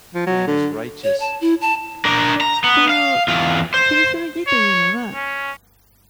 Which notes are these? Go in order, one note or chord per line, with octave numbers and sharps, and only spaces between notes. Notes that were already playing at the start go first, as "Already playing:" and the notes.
F3
F#3
D3
C#5
A5
E4
A5
D4 A#4
A#5
B3
F5
E2 F4
C5
C#5
C#4